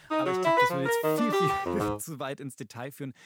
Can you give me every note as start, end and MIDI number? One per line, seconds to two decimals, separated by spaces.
0.11 0.21 63
0.26 0.40 54
0.43 0.53 64
0.57 0.64 71
0.69 0.83 53
0.85 0.98 70
1.02 1.17 51
1.18 1.32 62
1.32 1.44 67
1.48 1.61 67
1.64 1.77 41
1.79 1.92 44